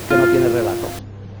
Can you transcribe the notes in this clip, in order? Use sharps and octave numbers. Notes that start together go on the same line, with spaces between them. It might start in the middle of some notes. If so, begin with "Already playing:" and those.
F4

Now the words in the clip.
Que no tiene relatos.